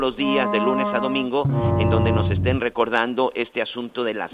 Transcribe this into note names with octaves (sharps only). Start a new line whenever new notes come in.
G#3
A#2 C#3 B3
A1 F#2 D3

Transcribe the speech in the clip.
los días, de lunes a domingo, en donde nos estén recordando este asunto de las